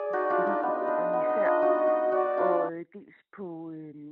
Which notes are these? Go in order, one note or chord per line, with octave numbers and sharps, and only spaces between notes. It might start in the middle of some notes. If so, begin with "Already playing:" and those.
Already playing: G#4 D5
D#4 F#4
D4 F4
D#4
B3 D#5
D4
B3
D#4
D4 F4
D#4 F#4
D#4 F#4
D#4 F#4 D5
D4 F4